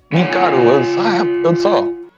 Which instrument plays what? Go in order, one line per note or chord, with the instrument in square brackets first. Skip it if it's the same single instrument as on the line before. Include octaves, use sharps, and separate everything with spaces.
[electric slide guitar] F4 C#5 F#5 G#5